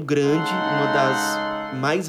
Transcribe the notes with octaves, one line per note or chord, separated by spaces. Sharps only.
C#3 G#3 D#4 A4 F#5 C6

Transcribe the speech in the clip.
grande, uma das mais